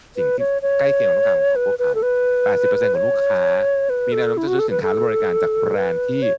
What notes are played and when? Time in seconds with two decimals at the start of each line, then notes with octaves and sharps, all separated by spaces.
0.16 B4
0.39 C#5
0.62 C#5
1.56 B4
1.79 B4
1.95 A4
2.03 B4
2.95 C#5
3.90 B4
4.12 A4
4.37 E4
4.47 F#4
4.59 A4
4.70 B4
4.83 A4
5.76 B4
6.22 C#5